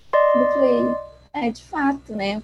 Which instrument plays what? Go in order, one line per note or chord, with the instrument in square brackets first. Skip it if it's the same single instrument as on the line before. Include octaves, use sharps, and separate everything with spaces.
[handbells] D5 D#5 C6